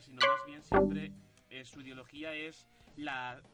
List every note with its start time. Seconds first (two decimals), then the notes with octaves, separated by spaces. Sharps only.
0.21 C#5 C6 D6 F#6 B6
0.72 G#1 G3 D4